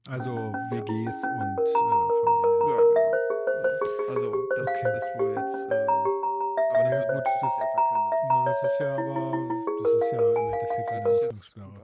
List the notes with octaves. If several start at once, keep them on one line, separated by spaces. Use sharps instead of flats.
C#4
C#4
C#4
G#4
E4
C#4
C#4
C#4
A#4
A#5
A#5
A#4
A#5
A#4
A#5
A#4
E5
C5
G#4
C5
C5
G#4
G#4
G#4
G4
C5
F5
C5
F5
G4
C#4
C#4
C#5
A#5
G4
A#5
A#5
E5
E5
C#5
C5
G5
A#5
E5
A#5
A#5
E5
A#5
C#5
C#5
C#5
E4
E4
E4
E4
G#4
A#4
F5
A#4
G#5
F5
F5
F5
A#4